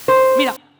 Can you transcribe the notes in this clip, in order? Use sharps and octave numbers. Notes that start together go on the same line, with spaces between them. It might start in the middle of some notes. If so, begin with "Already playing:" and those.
C5